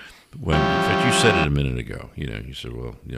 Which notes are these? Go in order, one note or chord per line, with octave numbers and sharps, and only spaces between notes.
E3 F3 G3 C#4 G4